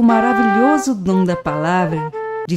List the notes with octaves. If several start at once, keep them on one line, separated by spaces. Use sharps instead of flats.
G4
A#4
C5
C5
D5
A4
A#4
A4